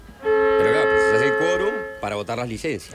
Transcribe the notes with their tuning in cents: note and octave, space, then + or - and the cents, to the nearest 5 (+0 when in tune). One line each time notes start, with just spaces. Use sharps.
C#4 -45 A4 -30